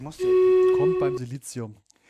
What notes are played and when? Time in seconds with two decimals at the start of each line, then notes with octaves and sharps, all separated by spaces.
0.19 F#4